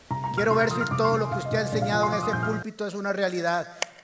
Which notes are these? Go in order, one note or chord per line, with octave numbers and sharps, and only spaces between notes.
C2 A#5
A#5
A#2
F6
C2 C6
F6
F3 D#6
F6
C2 D6
C6
C2
G#5
C2 F5
D#5
C2
D#5
A#1 D5
F5
F3 G#5
C6
F3 D6
D#6
A#1 G6
F6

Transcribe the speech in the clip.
Quiero ver si todo lo que usted ha enseñado en ese púlpito es una realidad.